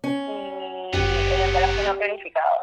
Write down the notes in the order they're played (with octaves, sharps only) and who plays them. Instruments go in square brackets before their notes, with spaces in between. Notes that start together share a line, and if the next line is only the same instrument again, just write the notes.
[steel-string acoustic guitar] C#4
[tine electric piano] G1 F#2 [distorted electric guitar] B3 C#4 [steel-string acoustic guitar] G4